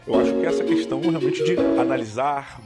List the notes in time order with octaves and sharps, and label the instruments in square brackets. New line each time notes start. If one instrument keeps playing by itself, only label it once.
[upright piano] A#3 C#4 [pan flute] F#4
[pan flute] G#4
E4
E4
F#4
A#4
[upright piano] C#4 E4 [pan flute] B4
[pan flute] B4